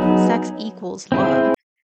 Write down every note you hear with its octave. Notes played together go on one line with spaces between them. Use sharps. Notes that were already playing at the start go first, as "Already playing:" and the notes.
Already playing: F#3 B3 D#4 G#4
C4 E4 G#4